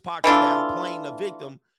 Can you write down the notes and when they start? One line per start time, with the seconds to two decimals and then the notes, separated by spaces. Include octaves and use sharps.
0.24 E3 A3 D4 F4